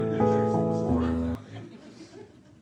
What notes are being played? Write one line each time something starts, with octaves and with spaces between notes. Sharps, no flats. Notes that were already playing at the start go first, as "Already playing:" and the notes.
Already playing: A2 E3 A4
A2 G#4 B4
E3
E2